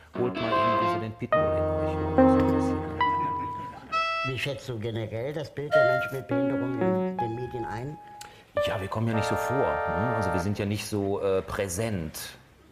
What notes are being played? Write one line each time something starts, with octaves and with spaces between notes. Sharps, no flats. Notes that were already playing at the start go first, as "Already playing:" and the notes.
F#2
C2 E4
C5
F3
F2 D#3 D#5
C4
B5
E5
D#5 F5
C#4
F#3
G#5
D5
A4 D5 D#5 F5 G5 A#5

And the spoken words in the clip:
holt mal irgendwie so den Pitbull in euch hoch, so ein bisschen. Ne? Wie schätzt du generell das Bild der Menschen mit Behinderung in den Medien ein? Ja, wir kommen ja nicht so vor. Ne? Also wir sind ja nicht so äh, präsent